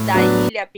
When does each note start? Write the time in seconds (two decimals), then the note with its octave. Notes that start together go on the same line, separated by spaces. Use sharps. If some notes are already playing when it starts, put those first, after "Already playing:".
Already playing: A2
0.14 F#3 B3 D4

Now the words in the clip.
da ilha